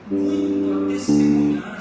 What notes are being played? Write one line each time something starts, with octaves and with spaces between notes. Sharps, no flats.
G2
D2